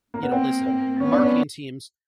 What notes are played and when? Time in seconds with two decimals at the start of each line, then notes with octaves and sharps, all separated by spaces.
0.14 A#3
0.23 B3
0.32 A#3 C4
0.66 C4
1.00 B3 C#4
1.12 D4
1.23 C#4